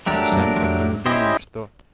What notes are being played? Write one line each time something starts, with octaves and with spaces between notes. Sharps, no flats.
E2 F#3 A3 D4 G4 A#4
F#2
F2
C#4 E4 G4 C5 D#5